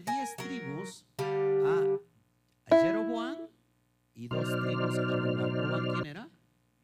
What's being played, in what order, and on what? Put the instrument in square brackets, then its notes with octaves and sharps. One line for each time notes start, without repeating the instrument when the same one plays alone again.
[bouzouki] A#4 G#5
F#3 A#4
D3 G3 G4 F5
[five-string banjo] E4
[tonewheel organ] B2 F#3 D#4 C5 D5 F6